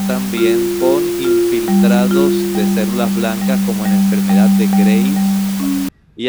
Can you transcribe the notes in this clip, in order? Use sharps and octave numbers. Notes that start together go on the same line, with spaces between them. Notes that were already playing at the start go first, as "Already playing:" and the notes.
Already playing: G3
F4
F4
F4
G3
F4
G3
G3
G3
G3
G3
G3
G3
C#4